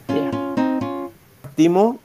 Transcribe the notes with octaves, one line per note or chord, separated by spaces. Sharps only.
C#4 F4
C#4 F4
C4 D#4
C#4 F4